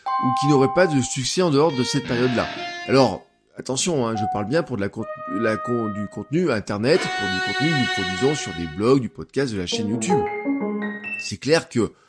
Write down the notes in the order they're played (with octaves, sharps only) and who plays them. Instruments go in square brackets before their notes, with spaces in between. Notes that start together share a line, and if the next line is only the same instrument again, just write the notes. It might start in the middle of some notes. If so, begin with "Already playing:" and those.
[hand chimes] G5 C6
[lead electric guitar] A#4
E2
D#4 F4
F4
[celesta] F#5
[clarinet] D#5
[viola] F#4 F#5
[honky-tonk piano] A#3
A2
G#4
C7
C#4
G#3
A#6
E7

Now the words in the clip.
ou qui n'auraient pas de succès en dehors de cette période-là. Alors, Attention, hein, je parle bien pour de du contenu internet, pour du contenu que nous produisons sur des blogs, du podcast, de la chaîne YouTube. C'est clair que